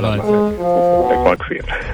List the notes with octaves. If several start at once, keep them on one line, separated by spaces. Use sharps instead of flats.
G#3
F3
B2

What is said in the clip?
لا ما مخالفات عليك واقفين